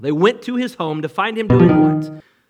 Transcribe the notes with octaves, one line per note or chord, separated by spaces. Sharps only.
B2
F3
D#3